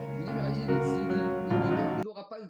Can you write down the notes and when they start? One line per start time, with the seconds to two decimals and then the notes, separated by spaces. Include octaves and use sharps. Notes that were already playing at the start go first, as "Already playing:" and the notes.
Already playing: C#2 A#4 C#5
0.27 C#2
0.68 C#3 F#4 A#4
1.09 F#3
1.50 A1 F4
1.71 D#4 F#4